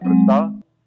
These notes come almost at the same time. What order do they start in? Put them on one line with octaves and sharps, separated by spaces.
F#3 C4 G#3